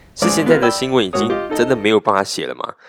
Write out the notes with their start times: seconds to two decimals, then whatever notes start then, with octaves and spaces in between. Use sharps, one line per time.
0.22 A1 G#3 C5 D5 D6
0.46 B3 F4 A#4
0.62 D5 G5 B5 E6
1.13 G#2 F#4 A#4 C#5 D#6
1.30 F4 G4 D#5
1.50 D#4 A4 D#5